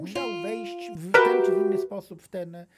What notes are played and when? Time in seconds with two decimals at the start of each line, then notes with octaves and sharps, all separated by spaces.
0.15 F4
1.14 F#4 G4 A#4 B4 E5